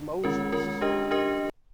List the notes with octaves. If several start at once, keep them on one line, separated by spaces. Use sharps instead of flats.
D#3 G#3 C#4 F4 A#4
D#3 G#3 C#4 F4 A#4
D4 G4 A#4 D#5
D4 G4 A#4 D#5